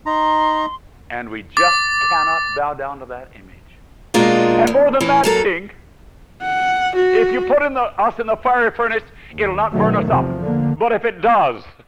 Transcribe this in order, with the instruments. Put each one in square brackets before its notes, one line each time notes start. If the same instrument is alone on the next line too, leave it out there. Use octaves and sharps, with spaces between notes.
[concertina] D#4 A#5 [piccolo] C6
[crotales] D6 A6
[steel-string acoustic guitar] B2 G#3 A#3 D4 D#4 F4
E2
A2 E3 C#4
F#3 A#3 A4
[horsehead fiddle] F#5
F#4
[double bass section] D#2
B2 D#3 F#3 A3
E2 C3 F3
D3 A#3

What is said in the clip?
And we just cannot bow down to that image. And more than that, King, if you put in the, us in the fiery furnace, it'll not burn us up. But if it does,